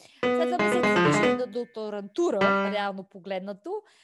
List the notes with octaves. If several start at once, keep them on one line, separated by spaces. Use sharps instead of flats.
B3
G#3
B3
G#3
F3
D3
G#3
B3
G3